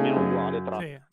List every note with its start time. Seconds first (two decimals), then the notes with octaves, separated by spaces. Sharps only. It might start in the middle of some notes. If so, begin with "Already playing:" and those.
Already playing: C#3 A3 D#4
0.16 F#2